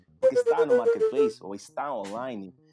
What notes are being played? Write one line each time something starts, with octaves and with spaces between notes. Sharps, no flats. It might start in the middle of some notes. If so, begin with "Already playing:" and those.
C5
B4
A#4
A#4
B4
A#4
A4
A4